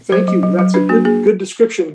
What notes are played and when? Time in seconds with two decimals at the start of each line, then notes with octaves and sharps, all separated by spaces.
0.12 F#3 C5
0.28 F#3
0.43 F#3
0.59 F#3
0.74 D4 B4
0.89 A#3 F#4
1.05 A#3 G#4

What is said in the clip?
Thank you. That's a good good description.